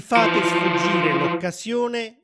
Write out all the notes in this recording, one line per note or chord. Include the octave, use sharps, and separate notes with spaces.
E3 F3